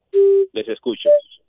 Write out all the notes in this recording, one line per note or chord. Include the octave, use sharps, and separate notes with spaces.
G4
D5